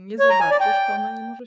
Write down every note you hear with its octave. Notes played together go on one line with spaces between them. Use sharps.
C#5
A#5
G#5
D5
G5